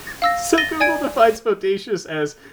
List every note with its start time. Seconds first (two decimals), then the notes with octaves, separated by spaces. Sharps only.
0.22 F5 E6 A#6
0.58 A6 A#6 D#7 G7
0.80 D5 G#5 G#6 D7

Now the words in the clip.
so Google defines bodacious as